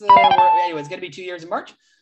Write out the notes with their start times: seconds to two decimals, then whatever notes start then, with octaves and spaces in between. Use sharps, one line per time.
0.09 B5
0.17 F5
0.24 G#5
0.31 G5
0.38 A5